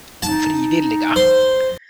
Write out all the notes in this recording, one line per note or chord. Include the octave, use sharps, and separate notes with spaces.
D#4 A5
C5